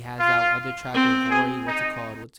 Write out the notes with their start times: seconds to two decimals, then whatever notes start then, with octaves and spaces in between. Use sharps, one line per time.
0.19 F4
0.94 C4
1.30 G#4
1.67 D#4